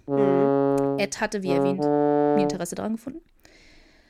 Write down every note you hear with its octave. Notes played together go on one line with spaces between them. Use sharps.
C#3
C#3
D3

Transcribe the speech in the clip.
Hm. Ed hatte, wie erwähnt, nie Interesse daran gefunden.